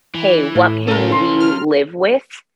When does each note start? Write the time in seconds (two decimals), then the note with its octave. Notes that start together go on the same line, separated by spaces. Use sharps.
0.15 E3
0.55 A2
0.88 C#4 F4 A4 A#4
1.12 C6
1.40 F6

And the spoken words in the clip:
hey, what can we live with